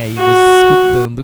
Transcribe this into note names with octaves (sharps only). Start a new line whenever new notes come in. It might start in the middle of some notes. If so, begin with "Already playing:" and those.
F#4